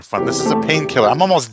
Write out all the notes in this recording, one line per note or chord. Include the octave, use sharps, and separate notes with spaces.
E2 C3 E3 G4
G4
A3 A4
G4
F#4